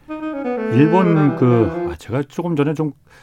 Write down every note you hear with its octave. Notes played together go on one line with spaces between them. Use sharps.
D#4
D#4
C#4
B3
A3
G#3
G3
E3
F3
F3
E3
F3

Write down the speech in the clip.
일본 그 아 제가 조금 전에 좀